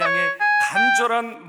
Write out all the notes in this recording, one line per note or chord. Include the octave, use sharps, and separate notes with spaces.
E5
C#5
G#5
G5